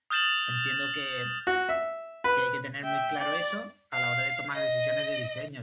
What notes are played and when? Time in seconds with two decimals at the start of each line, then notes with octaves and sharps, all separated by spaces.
0.10 D#6 F6 G6 A6 E7 F#7
1.47 F#4
1.69 E5
2.24 B4
2.84 E5 G5
3.18 D5
3.93 F5
4.52 D#5